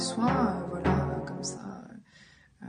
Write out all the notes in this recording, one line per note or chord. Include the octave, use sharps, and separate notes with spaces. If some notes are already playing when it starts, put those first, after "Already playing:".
Already playing: A2 F3 C4
D#2 C#3 F#3
D#2 C#3 F#3